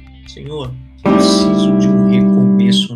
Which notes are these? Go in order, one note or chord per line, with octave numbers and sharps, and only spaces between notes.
G3 A3 C4 D#4 E4 G4